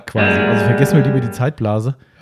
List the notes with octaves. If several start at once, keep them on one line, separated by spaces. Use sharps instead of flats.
F#2 G3 G#3 A#3